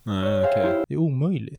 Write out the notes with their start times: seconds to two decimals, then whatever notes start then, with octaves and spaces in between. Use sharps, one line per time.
0.22 C#5
0.43 G#4 C5 E5 F5 G5
0.63 E4 G4 C5 G5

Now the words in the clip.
Nej, okej. Det är omöjligt.